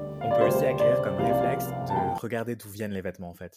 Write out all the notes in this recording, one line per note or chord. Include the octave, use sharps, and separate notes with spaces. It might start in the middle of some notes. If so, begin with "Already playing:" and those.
Already playing: D2 D3 G3 D5
F5
D5
D2 C3 G3 C5
D5
C2 C3 F3 F5
D5
F5
A5
C3 F3 G5